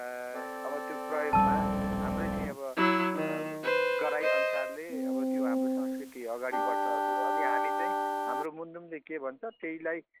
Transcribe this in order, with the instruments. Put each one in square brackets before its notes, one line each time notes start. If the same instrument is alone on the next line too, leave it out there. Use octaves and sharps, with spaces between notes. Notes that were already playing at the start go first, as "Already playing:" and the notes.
[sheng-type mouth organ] C4 A4 D5
[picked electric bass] D1 A#1 G3 [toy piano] A5 E6
[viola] F#3 E4
D#3
B4 C5
C5 D#5
[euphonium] C4
[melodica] D4 G4